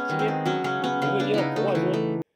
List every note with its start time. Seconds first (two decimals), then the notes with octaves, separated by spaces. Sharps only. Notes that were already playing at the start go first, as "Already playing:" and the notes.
Already playing: G#3 B3 C#4
0.09 D#3
0.19 C4
0.28 G#3
0.46 F#3 C#4
0.64 C#3 C#4
0.84 B3 C#4
1.02 C#3 C#4
1.19 B3 D4
1.34 C#3 D#4 E4
1.56 A3
1.75 E3
1.94 A3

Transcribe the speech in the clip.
今天你你会听到国外说，